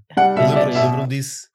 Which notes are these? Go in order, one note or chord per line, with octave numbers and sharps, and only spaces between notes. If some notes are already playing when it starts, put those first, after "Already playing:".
G3 F#5
B2 E5
E5
B2 D5
B2 E5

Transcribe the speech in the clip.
Queres lembro- ver- lembro-me disso.